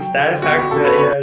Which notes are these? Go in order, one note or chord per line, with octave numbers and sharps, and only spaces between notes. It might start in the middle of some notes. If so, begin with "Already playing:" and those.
Already playing: F#3 G5
D3
B3 F#4
G4
C#3 A4
B4
C#5